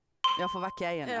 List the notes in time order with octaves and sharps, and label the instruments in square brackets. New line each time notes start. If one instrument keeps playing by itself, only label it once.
[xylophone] C6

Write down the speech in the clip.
Ja, få vekk K-en. Ja.